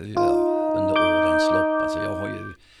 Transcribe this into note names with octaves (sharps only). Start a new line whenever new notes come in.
D#4 F4
D6 G6